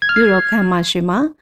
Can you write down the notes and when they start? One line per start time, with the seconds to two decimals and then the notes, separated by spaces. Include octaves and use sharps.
0.02 G#6
0.09 F6
0.16 C7
0.23 G#6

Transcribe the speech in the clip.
မြို့တော်ခမ်းမရှိမှာ